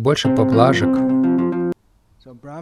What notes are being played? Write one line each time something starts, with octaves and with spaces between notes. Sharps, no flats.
C3 C4
C3
F3 A#3
C2
C2 C4
C3
C3
F3
F3
F3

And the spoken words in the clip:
больше поблажек.